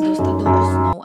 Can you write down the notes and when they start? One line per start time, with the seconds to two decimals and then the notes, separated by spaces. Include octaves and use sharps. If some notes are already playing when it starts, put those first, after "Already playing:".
Already playing: D#4
0.19 F#2
0.46 F#2